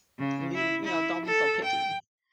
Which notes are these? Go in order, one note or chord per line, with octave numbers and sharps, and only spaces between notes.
C#3
E4
E4
A4
G5